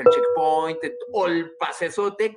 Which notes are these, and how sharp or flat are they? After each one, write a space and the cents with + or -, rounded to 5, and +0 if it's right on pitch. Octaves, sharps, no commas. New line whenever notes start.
B4 -20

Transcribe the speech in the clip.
el checkpoint, o el pasesote